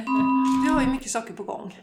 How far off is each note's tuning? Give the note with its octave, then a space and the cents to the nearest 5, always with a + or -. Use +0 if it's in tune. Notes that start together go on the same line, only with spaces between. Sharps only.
C4 +20 B5 +0 D#6 +0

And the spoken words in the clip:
du har ju mycket saker på gång.